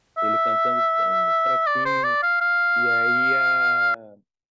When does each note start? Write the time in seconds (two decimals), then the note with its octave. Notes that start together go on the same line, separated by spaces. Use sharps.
0.18 E5
1.66 D5
1.85 C5
2.04 D5
2.23 F5
2.41 F5